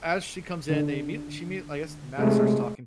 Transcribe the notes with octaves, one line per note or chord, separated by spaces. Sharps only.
D3
C3 G#3 A3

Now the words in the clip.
as she comes in, they meet. She meet. I guess Mat starts talking